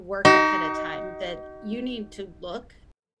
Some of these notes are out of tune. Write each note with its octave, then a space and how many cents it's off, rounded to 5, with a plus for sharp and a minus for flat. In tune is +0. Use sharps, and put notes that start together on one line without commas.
D#4 +0 F#4 +45